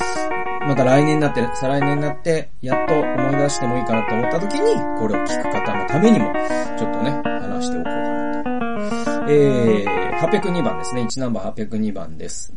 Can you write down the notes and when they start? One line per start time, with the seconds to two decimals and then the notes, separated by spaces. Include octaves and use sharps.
0.01 F#4 A#4
0.16 D#4 F#4
0.31 F#4 A#4
0.46 F#4 A#4
0.61 F#4 A#4
0.76 F4 G#4
0.91 F#4 A#4
1.21 G#4 B4
1.82 F#4 A#4
1.97 D#4 F#4
2.72 D#4 F#4
2.88 D4 F4
3.02 B3 D#4
3.18 D4 F4
3.33 D#4 F#4
3.48 F4 G#4
3.93 G#4 B4
4.08 F#4 A#4
4.23 D#4 F#4
4.38 D4 F4
5.14 D4 F4
5.29 B3 D#4
5.44 D4 F4
5.54 F#4 A#4
5.64 G#4 B4
5.74 F#4 A#4
5.89 F4 G#4
6.04 D#4 F#4
6.20 D4 F4
6.34 D#4 F#4
6.50 B3 D#4
6.65 A#3 D4
7.25 A#3 D4
7.40 B3
7.85 A#3 D4
8.46 B3
8.61 A#3
8.76 G#3
8.91 A#3
9.06 A#3 D4
9.22 A#3
9.36 G#3
9.67 F#3
9.87 G#4 B4
9.97 F#4 A#4
10.12 F4 G#4
10.27 F4 G#4
10.42 F#4 A#4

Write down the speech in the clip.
また来年になって、再来年になって、やっと思い出してもいいかなって思った時に、これを聞く方のためにも、ちょっとね、話しておこうかなと。えー、802番ですね。1ナンバー802番です。